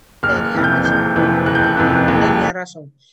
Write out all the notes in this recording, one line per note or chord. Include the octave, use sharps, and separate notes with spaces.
F#1 F6
F2 C3 E3
G6
F#1 G6
F2 C3 E3
F#1 F#6
G6
F#6
F2 C3 E3
F#1